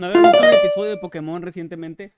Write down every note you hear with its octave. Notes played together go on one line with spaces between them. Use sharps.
F4
F5
D5
D#5
D5